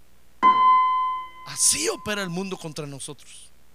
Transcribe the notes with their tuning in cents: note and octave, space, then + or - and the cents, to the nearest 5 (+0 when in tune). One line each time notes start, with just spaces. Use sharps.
C6 -40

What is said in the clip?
Así opera el mundo contra nosotros.